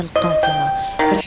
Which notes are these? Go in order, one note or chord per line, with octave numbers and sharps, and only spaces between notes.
D#5
G5
D#3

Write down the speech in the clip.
القاتمة. فرح